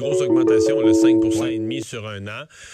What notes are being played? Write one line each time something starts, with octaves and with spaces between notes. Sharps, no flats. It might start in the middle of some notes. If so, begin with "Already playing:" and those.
Already playing: F#4 A4 C#5
F#4
E4
A4
C#5
E4
E4